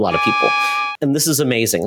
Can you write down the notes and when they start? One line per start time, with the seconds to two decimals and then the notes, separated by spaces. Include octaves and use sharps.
0.11 G#5 D6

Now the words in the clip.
lot of people. And this is amazing.